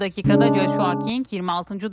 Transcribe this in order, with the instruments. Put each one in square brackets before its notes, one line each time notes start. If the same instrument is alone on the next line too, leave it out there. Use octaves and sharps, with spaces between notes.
[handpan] C#3 G#3 D4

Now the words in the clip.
dakikada Joshua King, 26.